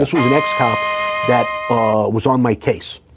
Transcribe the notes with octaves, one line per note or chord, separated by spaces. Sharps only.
D#5 C6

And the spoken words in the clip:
this was an ex-cop that uh, was on my case.